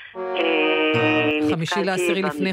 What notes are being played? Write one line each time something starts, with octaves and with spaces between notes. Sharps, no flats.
F#3 A#3
D#4
A#2 F#3 B3 D#4 D#7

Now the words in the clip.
אה, חמישי לעשירי לפני.